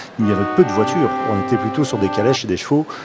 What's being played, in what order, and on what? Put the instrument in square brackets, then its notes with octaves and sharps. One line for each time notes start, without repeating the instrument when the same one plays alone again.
[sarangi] D#4 [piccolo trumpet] F#4
[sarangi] D4 [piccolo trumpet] G4
[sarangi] C4
[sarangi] D4 [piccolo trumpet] G4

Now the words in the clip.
il y avait peu de voitures. On était plutôt sur des calèches et des chevaux,